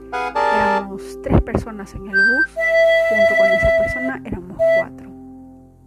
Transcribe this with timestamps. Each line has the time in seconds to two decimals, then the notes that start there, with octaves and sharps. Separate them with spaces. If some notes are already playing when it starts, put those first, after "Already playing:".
0.13 G#4 B4 F5 F#5 G#5
0.35 G#4 A#4 D5 A5
2.14 G6
2.58 E5
4.60 E5